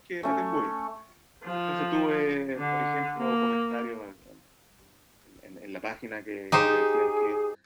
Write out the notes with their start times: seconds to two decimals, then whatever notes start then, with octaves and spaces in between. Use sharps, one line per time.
0.23 A3 C#4 C#6
1.44 F3
2.57 D3
3.18 A#3
6.52 D#4 G4 G#4 C5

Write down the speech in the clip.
que meten bulla. Entonces tuve, por ejemplo, comentarios en, la página que, decían que